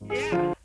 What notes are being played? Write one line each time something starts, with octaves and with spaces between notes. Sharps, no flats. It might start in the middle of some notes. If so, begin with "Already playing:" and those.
Already playing: G#1 G#2 F3
G#4
D3 F3 F4